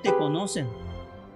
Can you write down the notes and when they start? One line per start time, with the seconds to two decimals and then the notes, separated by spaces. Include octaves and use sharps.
0.06 G4 G#4 B4